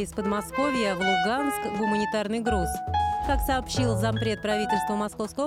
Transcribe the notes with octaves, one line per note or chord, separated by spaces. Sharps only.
A4
C5
F#5
G#4
A5
F#5
G#5
A2
G#6
F#5
A5